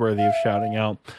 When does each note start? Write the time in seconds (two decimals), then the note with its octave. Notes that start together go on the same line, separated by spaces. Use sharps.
0.18 F5
0.31 E5
0.45 F5